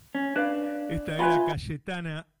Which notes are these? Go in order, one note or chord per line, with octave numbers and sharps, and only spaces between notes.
C#4
D4 B4 D5 F5
F4 B4 E5 G#5 B5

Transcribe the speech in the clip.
Esta era Cayetana